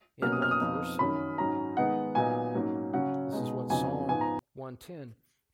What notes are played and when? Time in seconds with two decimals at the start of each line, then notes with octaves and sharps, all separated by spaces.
0.22 B2 F#3 A#3 C#4 F6
0.32 D#6
0.42 F6
0.51 D#6
0.61 F2 F3 B3 D#4
0.99 F#2 D#3 F#3 C#4 B5
1.38 G#2 F#3 C#4 A#5
1.77 D#3 G#3 B3 D#4 F#5
2.15 A#2 F#3 B3 D#4 G#5
2.54 G#2 F#3 A#3 C#4
2.93 C#3 F#3 C#4 F#5
3.32 B2 G#3 D#4
3.70 F2 C#3 F#3 B3 D#4 G#5
4.09 G#2 F3 B3 G#5
4.21 A#5